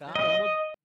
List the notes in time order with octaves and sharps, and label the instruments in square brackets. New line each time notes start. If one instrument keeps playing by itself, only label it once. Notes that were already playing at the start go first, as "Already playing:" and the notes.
[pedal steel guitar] D#5